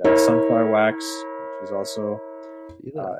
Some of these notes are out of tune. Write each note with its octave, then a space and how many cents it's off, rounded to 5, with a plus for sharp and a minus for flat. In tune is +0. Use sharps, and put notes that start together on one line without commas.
E4 -30 A#4 +0 C#5 -25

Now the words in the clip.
uh, sunflower wax, which is also uh,